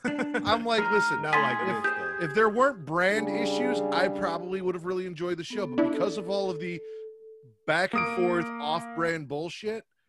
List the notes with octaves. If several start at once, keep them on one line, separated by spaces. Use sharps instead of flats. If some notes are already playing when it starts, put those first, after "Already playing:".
D4
G#3 D#4 A#4
A2 D#4 G#4 G#5 C6 A6 B6
G4 C5 G6
C#3 G3 D4 G#4
B3 A4
D4 E4
A4
A#3 D#6 D7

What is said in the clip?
I'm like, listen, not like if- this though. if there weren't brand issues, I probably would have really enjoyed the show. But because of all of the back and forth off brand bullshit,